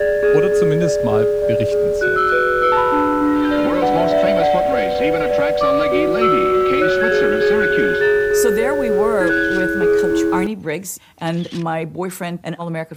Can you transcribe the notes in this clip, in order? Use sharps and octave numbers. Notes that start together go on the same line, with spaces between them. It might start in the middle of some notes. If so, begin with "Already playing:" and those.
Already playing: G#4 D5 G#6 A6
G#4 G#6
G#4
D5
G#4
D5
G#4
F#4 F#6
E6
B4 F#6
B4 E6
A5
B5
D4 A5
D4
D5
B4 F#5
E5
D5 E5
E5
D5 F#5
B4
B4
D5
D5 D6
F#4
F#4 E6
F#4
C#5 F#6
G#6
G#4
G#6
G#4 G#6
F#6
G#4
G#6
G#4 A6
G#4
C#5
G#4
E4 G#6
F#6
G#6
E4
G#4
E4